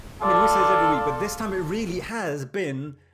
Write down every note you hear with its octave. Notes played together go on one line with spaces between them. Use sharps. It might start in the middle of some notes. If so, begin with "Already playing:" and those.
F4 A4 D5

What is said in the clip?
I mean, we say this every week, but this time it really has been